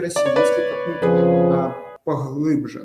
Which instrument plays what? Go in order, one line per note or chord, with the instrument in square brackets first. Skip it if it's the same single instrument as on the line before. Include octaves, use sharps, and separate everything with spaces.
[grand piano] D5
C#5
B4 D5
[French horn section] F2 C#3 F3 [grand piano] G#4 B4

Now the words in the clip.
России, если копнуть а, поглубже,